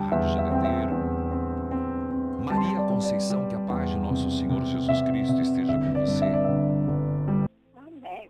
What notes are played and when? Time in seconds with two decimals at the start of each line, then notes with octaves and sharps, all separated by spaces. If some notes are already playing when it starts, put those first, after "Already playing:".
Already playing: D3 G3 G5 A5
0.12 E2 E5
0.38 E5
0.51 C4 G5
0.64 E5
0.91 E2
1.31 C4
1.71 C4
2.11 C4
2.50 G3 A5
2.57 C6
2.65 A5
2.77 D5
2.90 G3
3.04 D5
3.30 G3
3.70 E2
4.10 C3
4.49 C3
4.89 C3 E5
5.29 C3 E5
5.69 G1 E5
5.95 D5
6.08 G2
6.22 E5
6.33 D5
6.45 G1 E5
6.88 G1
7.28 G3